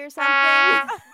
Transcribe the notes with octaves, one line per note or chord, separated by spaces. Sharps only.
C#4